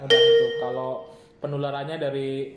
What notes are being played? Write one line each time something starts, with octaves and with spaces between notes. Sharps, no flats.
A#4 A#6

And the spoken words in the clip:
Udah itu kalau penularannya dari